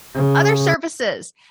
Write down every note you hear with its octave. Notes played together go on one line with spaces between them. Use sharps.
C#3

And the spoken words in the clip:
Other services